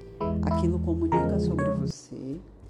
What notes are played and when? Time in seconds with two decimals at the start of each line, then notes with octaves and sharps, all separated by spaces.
0.20 E2 E3 G#3 E4
0.51 E4
1.12 E2 C#3 F3 G#3 A#4
1.58 C#5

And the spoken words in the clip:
aquilo comunica sobre você